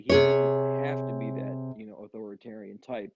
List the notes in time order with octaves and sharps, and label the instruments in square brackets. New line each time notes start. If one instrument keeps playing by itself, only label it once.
[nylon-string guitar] C3 G#4 C#5